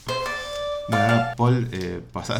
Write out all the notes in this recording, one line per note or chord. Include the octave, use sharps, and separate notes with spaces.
C5
D5
D5 F5
F5 A5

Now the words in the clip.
Bueno, ahora Paul eh, pasa.